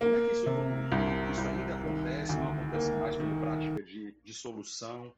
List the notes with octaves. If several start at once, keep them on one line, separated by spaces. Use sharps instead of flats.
A#3
C3
C2
C2
D#3
D2
A#3
D#3